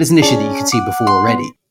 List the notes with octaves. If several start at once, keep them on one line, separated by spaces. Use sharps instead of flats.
C#4 G#4 D5 A5
F#5 D6
C6
B3